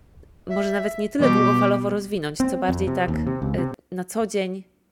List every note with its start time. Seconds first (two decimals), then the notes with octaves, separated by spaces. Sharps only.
0.49 E5
1.21 B2 G3 G4
1.60 G3
2.40 C4
2.69 F2
2.87 C3
3.08 D#2
3.27 C3
3.42 C#2
3.58 C3